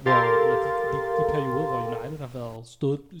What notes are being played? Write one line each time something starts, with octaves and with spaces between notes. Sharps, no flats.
G4 A4 A#4 F5 C6 A6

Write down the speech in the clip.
hvor, eller de, de, de perioder, hvor United har været stået